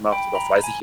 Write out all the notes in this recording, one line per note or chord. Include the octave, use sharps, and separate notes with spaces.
G5 B5
A#5 B5
G#5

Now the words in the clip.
macht oder fleißig